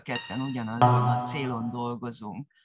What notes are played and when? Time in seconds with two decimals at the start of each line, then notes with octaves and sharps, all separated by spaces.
0.16 A#5
0.82 B2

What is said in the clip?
ketten ugyanazon a célon dolgozunk,